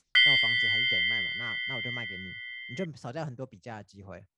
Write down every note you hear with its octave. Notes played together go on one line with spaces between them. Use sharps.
F#6 B6 C7 G7